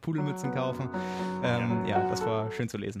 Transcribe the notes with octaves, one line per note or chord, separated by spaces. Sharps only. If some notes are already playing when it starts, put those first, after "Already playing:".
F#3
B3
F#2
F#3
F#3
F#2
F#3
F#4
A4